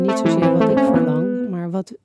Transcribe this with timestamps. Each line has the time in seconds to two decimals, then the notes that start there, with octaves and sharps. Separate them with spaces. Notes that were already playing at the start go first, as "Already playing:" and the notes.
Already playing: C4
0.08 A3
0.25 E3
0.42 E3 C4
0.60 A3
0.69 C4
0.77 C#4
0.87 A#3
0.94 E3 B3